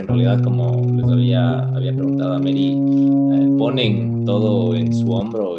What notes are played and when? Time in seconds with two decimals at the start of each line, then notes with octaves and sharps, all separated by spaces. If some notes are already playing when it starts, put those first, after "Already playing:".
0.09 B2
1.03 B2
1.50 C3
1.97 C#3
3.84 A#2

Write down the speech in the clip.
en realidad, como les había, había preguntado a Mary, eh, ponen todo en su hombro